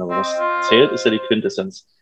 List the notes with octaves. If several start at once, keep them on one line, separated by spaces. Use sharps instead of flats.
C4 D#5
F4
C5